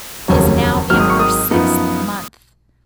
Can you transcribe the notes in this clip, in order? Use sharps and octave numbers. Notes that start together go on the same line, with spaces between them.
F1 D#2 C#3 F#3 C#4
G#1 G#2 D#3 F#3 F6
D#6
C#6
D#6
F#2 F3 B3 D#4